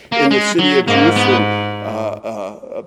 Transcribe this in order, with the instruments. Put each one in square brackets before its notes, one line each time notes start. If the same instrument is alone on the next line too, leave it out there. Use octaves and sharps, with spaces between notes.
[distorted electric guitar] A#3
G#3
F#3
[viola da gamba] G#2 [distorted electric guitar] A#3
[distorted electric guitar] B3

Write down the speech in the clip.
In the city of Jerusalem, uh, uh,